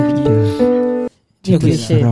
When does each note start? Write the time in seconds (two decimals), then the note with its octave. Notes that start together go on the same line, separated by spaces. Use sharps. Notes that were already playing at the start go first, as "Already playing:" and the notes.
Already playing: D4
0.25 A4
0.59 B3